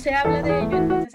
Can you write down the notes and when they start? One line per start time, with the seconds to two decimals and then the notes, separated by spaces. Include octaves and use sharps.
0.25 E2 A4
0.43 E2
0.49 G#4
0.61 A3
0.72 F#4
0.78 E3
0.90 F#4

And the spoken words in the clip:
se habla de ello, entonces